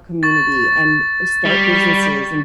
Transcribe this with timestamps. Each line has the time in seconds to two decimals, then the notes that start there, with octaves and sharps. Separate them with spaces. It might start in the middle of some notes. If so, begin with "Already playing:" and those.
0.23 C#6 A6
1.45 G3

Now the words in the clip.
community yeah. and start businesses and